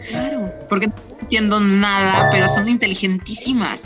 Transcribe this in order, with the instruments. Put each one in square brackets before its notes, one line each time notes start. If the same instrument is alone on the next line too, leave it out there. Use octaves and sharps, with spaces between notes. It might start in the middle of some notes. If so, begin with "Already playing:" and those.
[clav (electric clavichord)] D#4 C#5 F#5
[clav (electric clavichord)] C#2 A2 [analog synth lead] A6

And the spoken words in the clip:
Claro. Porque no entiendo nada, pero son inteligentísimas,